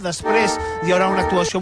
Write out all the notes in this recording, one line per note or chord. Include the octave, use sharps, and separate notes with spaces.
A#3 D#4 G4 A4 A#4
A#3 D#4 G4 A#4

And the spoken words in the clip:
després Després hi haurà una actuació